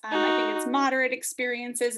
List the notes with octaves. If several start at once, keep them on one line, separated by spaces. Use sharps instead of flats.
D#4 F#4